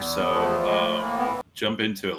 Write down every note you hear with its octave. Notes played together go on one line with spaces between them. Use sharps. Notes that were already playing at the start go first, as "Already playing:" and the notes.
Already playing: E2
B3
F3
G#3
A3
A2 G#3
A3
E3 A#3
B3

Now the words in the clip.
So, um, jump into it.